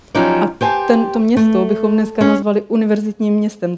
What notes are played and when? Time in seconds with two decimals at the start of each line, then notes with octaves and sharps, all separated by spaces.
0.15 F3 F#3 C#4 D#4 G4 D5
0.61 G4 C5 G#5 A5
1.37 A3
2.21 C#4 G#4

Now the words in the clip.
a ten, to město bychom dneska nazvali univerzitním městem.